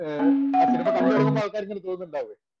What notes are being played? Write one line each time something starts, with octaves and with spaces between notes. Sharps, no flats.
C#4
F#5
B3
E5
C4
D3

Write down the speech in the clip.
ആ സിനിമ കണ്ടു. തുടങ്ങുമ്പോൾ ആൾക്കാർക്ക് ഇങ്ങനെ തോന്നുന്നുണ്ടാവേ?